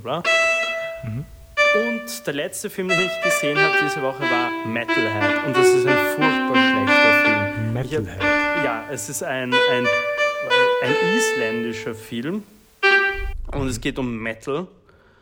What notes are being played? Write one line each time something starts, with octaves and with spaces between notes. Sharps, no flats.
E5
D5
E5
D5
G4
E4
E4
D4
F#4
D4
C4
C4
D4
D4
B4
D5
D5
B4
A4
G4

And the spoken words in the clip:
bla. Und der letzte Film, den ich gesehen habe diese Woche, war Metalhead. Und das ist ein furchtbar schlechter Film. Ich hab- Metalhead. ja, es ist ein, ein, ein isländischer Film und es geht um Metal.